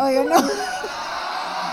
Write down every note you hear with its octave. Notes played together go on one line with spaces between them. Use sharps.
B4
F#5
C#4
G#4
F#5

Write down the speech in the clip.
Oye, no.